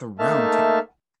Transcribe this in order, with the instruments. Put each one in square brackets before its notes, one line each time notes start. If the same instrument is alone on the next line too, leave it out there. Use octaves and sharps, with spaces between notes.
[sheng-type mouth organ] A3 A#3 D#4 E5 A5 F6